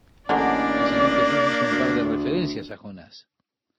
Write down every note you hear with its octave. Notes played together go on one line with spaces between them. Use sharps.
A1 D3 F#3 G#3 A#3 D4 D5
D2